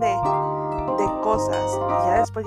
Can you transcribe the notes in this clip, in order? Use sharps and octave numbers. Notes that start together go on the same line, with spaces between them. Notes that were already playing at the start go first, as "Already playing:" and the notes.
Already playing: F4 A#4
D#4 G4
C4
D#4
D#4
G4
F4
D#4 G4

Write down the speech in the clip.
de, de cosas y ya después